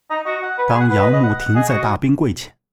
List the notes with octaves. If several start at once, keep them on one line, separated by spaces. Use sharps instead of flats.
D#4 D#5
F#4 D#5
F#5
B4
G#5
G#4
F#5
B4 F#5
D#5
D#5
F#5
F#5
G#4 D#5
F#4 D#5